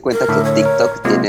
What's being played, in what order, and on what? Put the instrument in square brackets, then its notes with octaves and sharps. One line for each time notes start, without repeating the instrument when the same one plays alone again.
[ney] A#4
[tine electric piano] A2 D3 E5
[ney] C#5
[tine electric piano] A#4
[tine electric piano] C3 G#3 A#3 [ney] F4